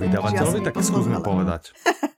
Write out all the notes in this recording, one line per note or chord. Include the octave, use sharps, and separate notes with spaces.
F#3 A3 A4 E5
G#2 C3 G#5
E2 A#2 F3 A#3 C#5 D#5
F4 D5
F3 F#3 G#3 A3 B3 C4
F#2 E3 F#3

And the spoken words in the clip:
vydavateľovi, tak skús mi povedať.